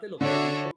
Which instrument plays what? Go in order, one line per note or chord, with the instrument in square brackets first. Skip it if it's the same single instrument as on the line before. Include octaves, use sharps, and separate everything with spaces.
[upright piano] D3 [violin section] D4 F#4 C#5 E5